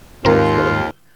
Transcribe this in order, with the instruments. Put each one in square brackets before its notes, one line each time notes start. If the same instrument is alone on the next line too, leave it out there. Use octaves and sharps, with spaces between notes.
[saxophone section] D#2 [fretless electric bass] G#2 D#3 G#3 [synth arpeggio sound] C4 A#4 [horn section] F4